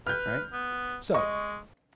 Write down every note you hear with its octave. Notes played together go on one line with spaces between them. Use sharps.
B4 F6 G6
B3
G#3 D#5 C#6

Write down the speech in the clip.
right? So,